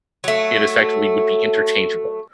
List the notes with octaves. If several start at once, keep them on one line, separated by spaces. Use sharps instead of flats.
F#3 A3